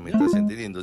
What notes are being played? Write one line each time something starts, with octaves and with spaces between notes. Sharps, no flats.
A3
D4
F4
G#3